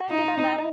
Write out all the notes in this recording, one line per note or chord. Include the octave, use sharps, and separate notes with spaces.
D#4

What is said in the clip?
time kita bareng